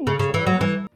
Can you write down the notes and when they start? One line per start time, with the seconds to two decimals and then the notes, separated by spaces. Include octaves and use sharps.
0.07 C#3
0.19 C#3
0.34 E3
0.47 F#3
0.61 E3